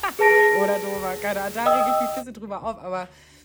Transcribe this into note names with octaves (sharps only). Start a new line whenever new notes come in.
G#4 B4 A5 A#6 D7
D#5 G5 D#6 E6